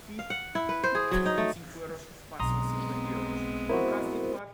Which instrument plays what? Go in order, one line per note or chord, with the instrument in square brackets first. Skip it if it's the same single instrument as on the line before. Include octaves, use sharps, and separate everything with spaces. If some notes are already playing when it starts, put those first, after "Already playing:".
[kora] F5
F#5
E4
B4
C5
G#4
F#3
D#4
A3
[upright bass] B1 [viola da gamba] G#3 B3 C4 [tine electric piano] A#5 C6 D#6
[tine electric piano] E4 F#4 [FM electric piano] A#4 C5